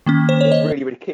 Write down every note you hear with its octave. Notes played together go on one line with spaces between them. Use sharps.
D#3 A#3 C#4
C5
C#5
D#5